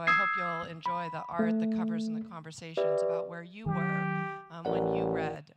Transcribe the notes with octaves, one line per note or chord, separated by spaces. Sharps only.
D#6 E6 G#6 C7
B5
A3
G4 B4 D5 E5
D#3 E3 F#3 G4
A1 A#4 D5 F#5